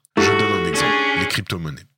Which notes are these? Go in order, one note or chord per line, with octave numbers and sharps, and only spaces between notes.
A3 E4 F#4 G4
C#4 D4 G#4